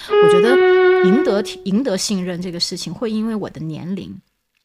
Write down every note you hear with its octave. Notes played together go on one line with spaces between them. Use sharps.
G#4
F#4